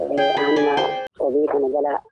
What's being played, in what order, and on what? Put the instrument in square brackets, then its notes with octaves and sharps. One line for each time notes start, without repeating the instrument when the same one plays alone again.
[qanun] G#4 [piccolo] G5
[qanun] G#4 [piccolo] B5
[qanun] D5 [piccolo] G#5
[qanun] C5 [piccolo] G5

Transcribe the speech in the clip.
Aanuma sobii kana jala